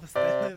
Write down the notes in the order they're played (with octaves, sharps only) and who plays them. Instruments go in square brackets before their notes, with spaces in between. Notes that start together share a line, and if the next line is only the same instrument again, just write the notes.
[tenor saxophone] C3 [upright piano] D5